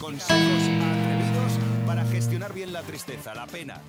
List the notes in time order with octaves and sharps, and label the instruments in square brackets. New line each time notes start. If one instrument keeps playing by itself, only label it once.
[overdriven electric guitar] A#2 F#5 [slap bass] E3 G#3 [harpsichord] E4 E5